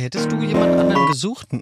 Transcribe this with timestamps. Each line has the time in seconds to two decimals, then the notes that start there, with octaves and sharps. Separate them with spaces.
0.16 A#2 D#3 A#3
0.54 F2 F3 C4 D#4 D5
0.95 C#3 B5 C#6 B6